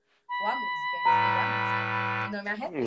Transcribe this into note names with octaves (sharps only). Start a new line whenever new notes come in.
B5
A2 G3 B4 A#5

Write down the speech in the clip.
ou à música. Eu escolhi a música. E não me arrependo.